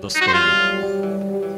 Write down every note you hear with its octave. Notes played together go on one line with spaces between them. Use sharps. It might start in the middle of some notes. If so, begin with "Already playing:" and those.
D#4
F#4
C5
F4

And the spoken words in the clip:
достойным.